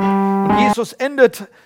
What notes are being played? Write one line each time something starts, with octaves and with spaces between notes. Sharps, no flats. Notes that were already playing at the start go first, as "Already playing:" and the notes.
Already playing: G3
G#3